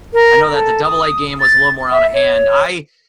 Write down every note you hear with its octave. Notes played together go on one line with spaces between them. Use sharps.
A#4
A4
D#6
A6
E5
C#5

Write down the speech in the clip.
I know that the double A game was a little more out of hand. I